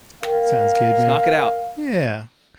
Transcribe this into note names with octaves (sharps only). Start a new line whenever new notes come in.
A#4 F5 G5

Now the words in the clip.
Sounds good, man. Knock it out. Yeah.